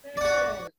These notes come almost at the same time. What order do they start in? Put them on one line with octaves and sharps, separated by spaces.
D5 F#5 F#4